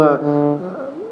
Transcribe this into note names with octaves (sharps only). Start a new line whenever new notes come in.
D3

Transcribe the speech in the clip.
a, a,